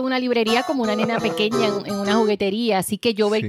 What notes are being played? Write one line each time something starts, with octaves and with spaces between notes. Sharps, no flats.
A4 C#5 F5 F#5 A5 B5
B3
E3 A#3
C#3 C4 E4 G4
G5 D#6
G4 A4